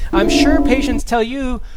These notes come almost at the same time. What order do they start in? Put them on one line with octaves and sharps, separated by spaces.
E4 F4 A4 D4 C#4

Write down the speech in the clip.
I'm sure patients tell you,